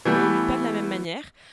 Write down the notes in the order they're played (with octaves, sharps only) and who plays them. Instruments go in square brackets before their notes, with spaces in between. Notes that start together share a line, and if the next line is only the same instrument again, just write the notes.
[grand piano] E3 G3 A3 B3